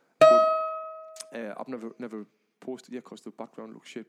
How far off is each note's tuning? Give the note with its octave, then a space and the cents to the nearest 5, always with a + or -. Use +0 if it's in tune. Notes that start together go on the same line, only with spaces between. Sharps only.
D#5 +40